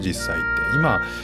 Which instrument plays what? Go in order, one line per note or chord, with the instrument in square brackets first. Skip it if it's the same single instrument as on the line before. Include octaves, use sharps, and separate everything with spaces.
[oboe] A#4